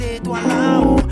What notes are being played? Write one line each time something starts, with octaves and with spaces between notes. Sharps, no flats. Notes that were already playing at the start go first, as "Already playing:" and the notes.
F3
C4 D#4
F3 A#3 C#4